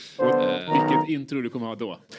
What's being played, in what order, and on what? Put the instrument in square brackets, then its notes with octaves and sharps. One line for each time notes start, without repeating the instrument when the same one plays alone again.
[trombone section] D3 B3 C5
[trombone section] B1 D#3 [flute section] A#5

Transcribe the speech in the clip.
Och Eh, vilket intro du kommer ha då.